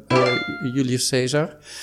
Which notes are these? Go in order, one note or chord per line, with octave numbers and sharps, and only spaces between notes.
E4
G4
D5
F5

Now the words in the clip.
Julius Caesar.